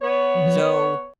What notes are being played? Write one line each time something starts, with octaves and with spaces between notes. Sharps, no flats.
B3 C#5